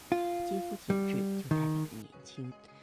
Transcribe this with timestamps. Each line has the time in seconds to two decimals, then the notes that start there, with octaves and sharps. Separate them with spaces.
0.12 F4
0.90 G3
1.51 D#3